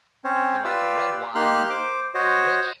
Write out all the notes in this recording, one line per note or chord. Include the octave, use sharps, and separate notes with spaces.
C4 C#4 C5 C#5
F4 G4 B4 D5 F5 E6
A#3 D#4 G4 C6 F6 F#6
C5 D6
F#4 C5 C#5 D#5